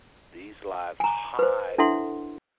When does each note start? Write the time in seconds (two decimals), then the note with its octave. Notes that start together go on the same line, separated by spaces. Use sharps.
1.00 G#5 A#5
1.39 B4 C5
1.78 D4 E4 A4 E5 F#5 C6